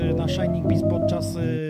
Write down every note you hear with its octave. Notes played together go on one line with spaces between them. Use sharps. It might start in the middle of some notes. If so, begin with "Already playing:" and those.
Already playing: F1 F2 D3
B4
C#5
D#5
E5
G#1 G2 E3 E5
D#5
E5
D#5
B2